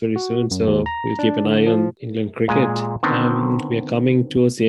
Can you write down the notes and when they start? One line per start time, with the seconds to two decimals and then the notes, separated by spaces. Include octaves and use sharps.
0.16 F#4
0.51 F#2
0.67 D#2
0.86 A#5
1.19 D4
1.45 D3
1.66 F3
2.48 A#2 G#3 G#5
3.03 D3 D#3 B3 C4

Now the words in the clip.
very soon, so we'll keep an eye on England cricket. Um, we are coming towards the